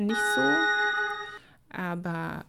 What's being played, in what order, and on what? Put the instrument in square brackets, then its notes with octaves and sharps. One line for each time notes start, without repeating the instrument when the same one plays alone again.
[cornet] G#4 [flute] F#6 [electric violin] A#6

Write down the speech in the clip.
nicht so, aber